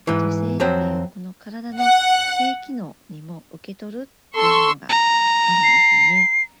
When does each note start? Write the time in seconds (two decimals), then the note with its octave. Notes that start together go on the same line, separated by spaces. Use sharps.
0.07 G#2 E3
0.60 F2 F#3 C4
1.79 F#5
4.36 A4 C6 C#6 E6
4.89 A#5
5.64 C7